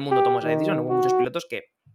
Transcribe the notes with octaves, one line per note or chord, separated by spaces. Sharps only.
G4
D#3
F#4